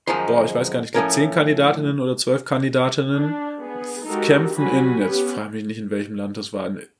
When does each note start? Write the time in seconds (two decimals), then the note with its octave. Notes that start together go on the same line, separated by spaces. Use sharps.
0.07 F#2 D#3 F3 G#3 D#4 C6
0.94 A2 F3 C#4 A#4
3.17 D4
3.60 B3 G#4
4.06 G#3 D#4 F#4 G4 A4 A#4
4.55 F#3 G3 F#4 G#5 B5
5.04 B3 C#4 G4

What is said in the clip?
boah, ich weiß gar nicht, ich glaube zehn Kandidatinnen oder zwölf Kandidatinnen kämpfen in, jetzt frage mich nicht, in welchem Land das war, in,